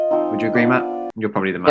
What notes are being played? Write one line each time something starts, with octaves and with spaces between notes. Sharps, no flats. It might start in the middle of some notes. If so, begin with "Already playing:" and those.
Already playing: F4 D#5
F3 C4 D#4
F3 B3 D4 F4 D5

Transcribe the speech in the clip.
Would you agree, Matt? You're probably the man.